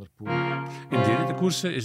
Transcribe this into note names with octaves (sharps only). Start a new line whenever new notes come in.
C#3 F3 A#3
C3 G3 C#4 F4 C5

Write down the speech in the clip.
der Poel. In die rittenkoersen is